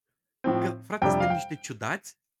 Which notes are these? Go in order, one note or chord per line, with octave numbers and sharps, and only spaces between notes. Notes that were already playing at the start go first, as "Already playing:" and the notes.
A2 F3 C4
F2 C3 G3 D4 G5
F5
G5